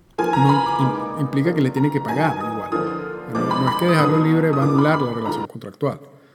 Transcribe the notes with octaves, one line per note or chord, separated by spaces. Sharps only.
F3 A#3 F4 G#5
A#5
B5
D6
A#2 G#3 D#4 D6
F#3 A#3 D4 F4
A#5
F#3 A#3 D#4 G#5
G#5
D#6
D3 F3 A#3 D4 F4 D#6
F3 G#3 D4 D6
B5
B5
D#6
B2 F#3 B3 D#4 D#6
D#6
B2 A#3 D4 F4 D6
B5
B5
D3 G#3 D4 F4 A#5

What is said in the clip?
no, implica que le tiene que pagar igual. No, no es que dejarlo libre va a anular la relación contractual.